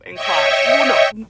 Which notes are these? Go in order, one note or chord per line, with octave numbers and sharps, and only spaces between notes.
C#5 D#5 E5 G5 C#6